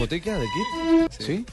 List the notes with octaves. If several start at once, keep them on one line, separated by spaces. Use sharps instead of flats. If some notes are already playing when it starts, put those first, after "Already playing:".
B5
E4